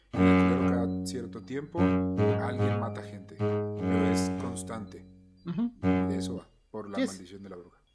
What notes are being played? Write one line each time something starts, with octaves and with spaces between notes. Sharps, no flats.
F#2
F#2
G#2
G#2
G#2
F#2
F#2